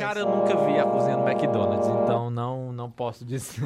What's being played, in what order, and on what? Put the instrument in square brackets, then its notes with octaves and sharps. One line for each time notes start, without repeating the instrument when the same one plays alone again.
[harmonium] A#2 G3 G#3 A#3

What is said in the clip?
Cara, eu nunca vi a cozinha do McDonald's, então não, não posso dizer.